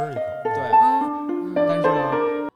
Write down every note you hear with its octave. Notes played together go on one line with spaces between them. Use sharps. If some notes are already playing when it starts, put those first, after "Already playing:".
Already playing: F5
D#5
A4
A5
D4
F4
D4 D5
A4 C5
D4 A#4